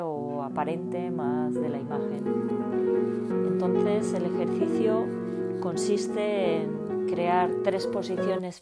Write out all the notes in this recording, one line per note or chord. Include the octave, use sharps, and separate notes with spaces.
B2
F#3
B2
B2
A#2 B4
G#3 A#4
A#2 G#4
G#4
G#3
F#4
A#4
A#2 G#4
F#3 A#4
A#2 A#4
G#4
F#4
G#4
F#3
A#2 G#4
F#4
E4
A#2 F#4
F#3
A#2
G#3 F#4
G#3 G#4
A#4
G#3 G#4
A#4
G#3
F#4
A#2 F#4
F#4
A#2 G#4
A#4
A#2 B4
F#3 C#5